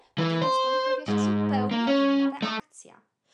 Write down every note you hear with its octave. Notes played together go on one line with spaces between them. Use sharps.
E3
C5
G#2
A#3
C#4
A3